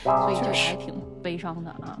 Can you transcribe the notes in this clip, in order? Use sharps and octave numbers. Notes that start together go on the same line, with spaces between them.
C3 G3 G4 G#4 E5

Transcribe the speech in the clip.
所以就还挺悲伤的啊。